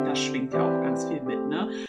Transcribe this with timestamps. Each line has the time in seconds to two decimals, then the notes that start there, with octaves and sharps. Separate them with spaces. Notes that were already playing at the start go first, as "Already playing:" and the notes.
Already playing: D3 C4 G4 E5
0.52 E3 C4 G4 D5
1.26 A3 C4 G4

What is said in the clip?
da schwingt ja auch ganz viel mit, ne?